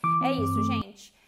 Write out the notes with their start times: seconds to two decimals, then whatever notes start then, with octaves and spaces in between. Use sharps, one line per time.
0.04 E3 D6
0.21 C4
0.38 G2
0.56 A3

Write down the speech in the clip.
É isso, gente.